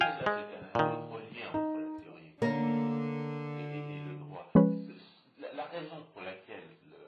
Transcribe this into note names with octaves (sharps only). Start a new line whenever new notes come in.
F5 G5 G#5
G#3
A#2 D#3
D#4
D3 A#3 C#4 A#4
F3 G#3 C#4 B4